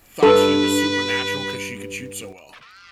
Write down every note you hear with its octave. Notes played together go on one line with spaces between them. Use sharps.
G2 A4 B4